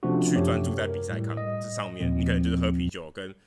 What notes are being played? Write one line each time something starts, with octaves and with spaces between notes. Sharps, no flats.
C3 F3 A3 C#4 D4 F#4
F#2 A3 G4 C#5
A#4
A2 G3
D#5
D#2 A#2 F3 C4